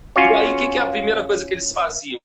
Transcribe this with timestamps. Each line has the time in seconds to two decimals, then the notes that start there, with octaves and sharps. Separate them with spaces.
0.16 C#4 F4 F#4 C#5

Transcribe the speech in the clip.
E aí, o que, que é a primeira coisa que eles faziam?